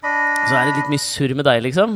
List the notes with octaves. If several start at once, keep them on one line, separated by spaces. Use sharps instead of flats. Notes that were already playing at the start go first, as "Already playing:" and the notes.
D4 D#5 B5